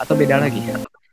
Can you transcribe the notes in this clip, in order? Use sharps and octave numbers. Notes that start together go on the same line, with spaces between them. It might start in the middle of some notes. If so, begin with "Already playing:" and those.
A3 C4
A#2
A3 C4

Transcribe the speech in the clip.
Atau beda lagi?